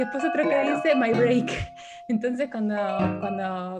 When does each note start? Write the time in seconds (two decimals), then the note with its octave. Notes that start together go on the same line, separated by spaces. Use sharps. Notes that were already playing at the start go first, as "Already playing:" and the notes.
Already playing: F#5 G#5 F#6 G#6
0.19 F5
0.43 D#5
0.67 F5
0.90 F5
1.13 C#3 F3 C4 F#4
2.77 D#5
2.89 F5
2.99 G#2 D#3 F#3 F#4 F#5
3.22 F5